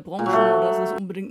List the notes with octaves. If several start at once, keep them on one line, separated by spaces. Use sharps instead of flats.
A#2
F#3
A3